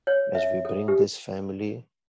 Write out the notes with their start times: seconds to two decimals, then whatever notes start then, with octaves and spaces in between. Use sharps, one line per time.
0.07 C#5
0.35 E5
0.65 A4
0.88 G4